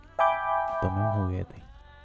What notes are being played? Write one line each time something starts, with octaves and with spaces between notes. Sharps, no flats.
E5 G5 G#5 B5 D6 G6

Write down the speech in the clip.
Tomé un juguete,